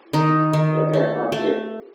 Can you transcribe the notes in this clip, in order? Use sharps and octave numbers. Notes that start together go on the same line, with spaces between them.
D#3 D#4
D#3
A3
A3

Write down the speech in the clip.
จะแก้ความเจ็บ